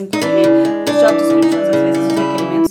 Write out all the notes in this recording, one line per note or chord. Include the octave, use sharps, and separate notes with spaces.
D#4
E3 D4
C#3
G#3
C#3 D4
E3
C#3
D#4
E3 D4
C#3
G3
D#4
C#3 E4
E3